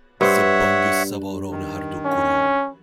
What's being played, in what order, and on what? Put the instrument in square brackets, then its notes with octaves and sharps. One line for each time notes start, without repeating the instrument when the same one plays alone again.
[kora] G2 C5 [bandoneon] C#5 E5 F#5
[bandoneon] D#3
[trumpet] C#4